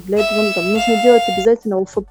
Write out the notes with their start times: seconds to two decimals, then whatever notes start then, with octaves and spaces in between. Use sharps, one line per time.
0.17 E5
0.76 F5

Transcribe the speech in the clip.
Для этого ну, там, нужно делать обязательно УФП.